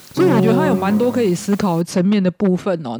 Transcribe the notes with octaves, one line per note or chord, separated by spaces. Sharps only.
C#3 F#3
F#2
F#2
G#2